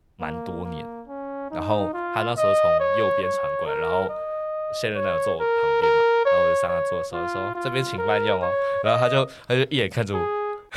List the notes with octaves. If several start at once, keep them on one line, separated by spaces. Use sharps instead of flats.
A#3
A#3
C#4
D#4
F4
D#5
C#5
C#5
A#4
D#5
C#5
A#4
A#4
C#5
C#5
F4
F4
A#4
C#5
D#5
G#4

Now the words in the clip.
蛮多年。然后他那时候从右边传过来，然后现任男友坐我旁边嘛，然后我就上他坐的时候说：“这边请慢用哦。”然后他就他就一眼看着我，